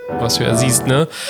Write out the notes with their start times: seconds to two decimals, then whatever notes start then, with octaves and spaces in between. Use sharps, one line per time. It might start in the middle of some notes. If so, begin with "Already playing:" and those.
Already playing: B4
0.08 E2 D3 G3 B3
0.44 E5
0.49 F#1 E2 B2 A3 D5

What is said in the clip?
was du ja siehst, ne?